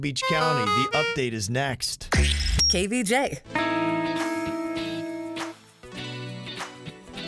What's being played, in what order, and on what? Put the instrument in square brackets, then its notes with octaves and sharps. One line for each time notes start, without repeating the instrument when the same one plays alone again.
[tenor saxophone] C5
B3
G#4
A#4
[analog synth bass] D2
[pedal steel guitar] D#4 E4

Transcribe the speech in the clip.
Beach County? The update is next. KVJ.